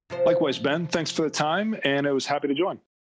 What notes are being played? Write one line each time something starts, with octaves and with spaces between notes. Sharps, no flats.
C3 F3 C5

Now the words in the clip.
Likewise, Ben. Thanks for the time. And I was happy to join.